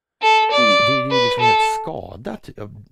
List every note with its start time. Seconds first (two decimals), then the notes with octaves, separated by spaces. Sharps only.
0.22 A4
0.51 D5
1.11 B4
1.40 A4